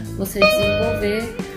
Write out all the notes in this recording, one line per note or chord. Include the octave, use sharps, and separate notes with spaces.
D#5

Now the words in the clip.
você desenvolver